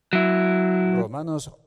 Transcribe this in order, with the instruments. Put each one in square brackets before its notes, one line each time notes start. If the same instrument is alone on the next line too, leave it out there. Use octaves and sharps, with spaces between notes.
[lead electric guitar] F#3 E4